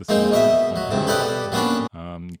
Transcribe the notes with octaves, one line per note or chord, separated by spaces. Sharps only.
G#3 A#3 C4 D#4
B2 D#5 E5
F#3
C#2 G2 C3
G4 A4 B4 D5 D#5
F#3 A#3 B3 C#4 D4